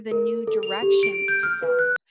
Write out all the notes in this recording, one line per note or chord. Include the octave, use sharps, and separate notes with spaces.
A#4
A4
F7
G4
D7
G6
F6
B4
F#6